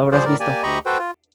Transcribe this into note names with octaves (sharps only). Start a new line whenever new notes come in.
F3 G3 G#4 C5 D5
A2 A#4 D5
A#3 G4 D5 G#5
D2 G4 D#5 A#5 B5 C#6
F#4 A4 B4 C5 G5
F4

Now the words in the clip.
habrás visto.